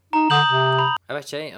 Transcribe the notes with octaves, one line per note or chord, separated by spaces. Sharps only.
D#4 A#5
D3 D#6 G6 F#7
C3
B5